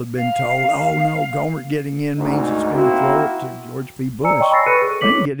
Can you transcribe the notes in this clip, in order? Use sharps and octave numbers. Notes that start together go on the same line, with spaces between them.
F5
F5
D2 G#2 D#4
A#3 C4 E4 F#4
D5 G#5 A#5 E6 C#7
C#5 D#5 G5 C6 C#6
B5 C#6 E6 A6 A#6 C7
A4 B4 F#6 C#7 D#7
G#4
E4 A4 C#5 D6 B6 F#7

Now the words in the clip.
have been told, "Oh no, Gohmert getting in means it's going to throw it to George P. Bush." I didn't get